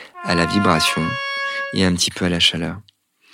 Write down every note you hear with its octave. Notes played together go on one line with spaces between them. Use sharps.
F4
C#5